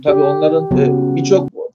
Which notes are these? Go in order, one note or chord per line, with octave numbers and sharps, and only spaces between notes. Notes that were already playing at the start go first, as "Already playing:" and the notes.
G4
C#3 F#3 B3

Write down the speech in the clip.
Tabii onların e, birçok